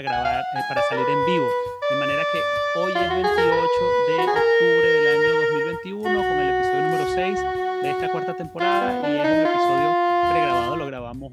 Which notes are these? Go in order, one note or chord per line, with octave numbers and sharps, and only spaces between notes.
G#5
F#5
F5
F#5
G#5
D5
A#4
B4
D5
F4
F#4
G#4
A#4
B4
F#4
G#4
A#4
F#4
F4
B3
D4
D4
D#4
F4